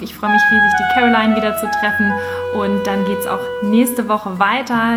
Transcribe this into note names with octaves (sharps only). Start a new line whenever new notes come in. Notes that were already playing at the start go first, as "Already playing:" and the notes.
G#5
F#5
E5
G#5
B4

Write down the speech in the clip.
Ich freue mich riesig, die Caroline wieder zu treffen. Und dann geht es auch nächste Woche weiter.